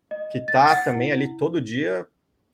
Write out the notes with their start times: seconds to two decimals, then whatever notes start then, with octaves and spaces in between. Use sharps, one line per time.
0.11 D#5
0.48 A6
0.70 F#5
0.94 E4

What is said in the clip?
que está também ali todo dia